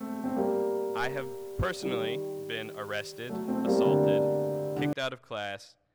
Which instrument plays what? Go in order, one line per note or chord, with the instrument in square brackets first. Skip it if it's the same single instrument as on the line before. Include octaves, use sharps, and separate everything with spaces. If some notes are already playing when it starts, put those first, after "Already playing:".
Already playing: [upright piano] A3 C4
C4
G3 A#3
D#3 G3
F#3 A3
A3 C4
C4
G3 A#3
D3
D3
D3